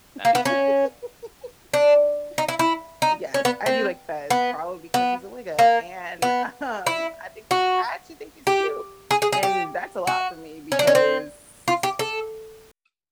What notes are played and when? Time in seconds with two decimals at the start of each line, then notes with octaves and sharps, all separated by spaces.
0.25 A#3
0.35 B3
0.45 C#4
1.74 D4
2.38 D#4
2.48 E4
2.59 E4
3.02 D#4
3.34 C#4
3.45 B3
3.66 C4
4.30 B3
4.94 B3
5.59 A#3
6.22 B3
6.87 E4
7.51 F#4
8.47 G4
9.11 G#4
9.22 G#4
9.32 G#4
9.43 G4
10.07 F#4
10.72 C#4
10.79 D4
10.87 C#4
10.95 C4
11.68 F4
11.83 G4
11.99 A4